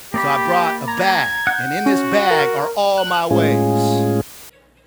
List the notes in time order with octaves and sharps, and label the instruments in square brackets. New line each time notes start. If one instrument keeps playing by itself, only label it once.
[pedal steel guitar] A#3 D5 B5 [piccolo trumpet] G4
[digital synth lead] A#5 [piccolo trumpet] G#6
[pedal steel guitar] F#5 G6
[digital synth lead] C#4 [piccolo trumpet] F#4
[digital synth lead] A#4
[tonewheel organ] F#6
A2 G#3 C#4 F4 G#4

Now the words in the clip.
So I brought a bag, and in this bag are all my ways.